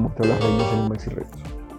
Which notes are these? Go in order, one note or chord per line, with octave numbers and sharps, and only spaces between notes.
G#2 C5
A#3 C#5
G3 C#5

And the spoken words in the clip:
mostrar las reinas en el Maxi Reto.